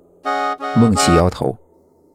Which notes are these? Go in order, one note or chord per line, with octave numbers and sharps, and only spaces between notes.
C#4 G#4 D#5 F#5
C#4 G#4 D#5 F#5
C#4 G#4 D#5 F#5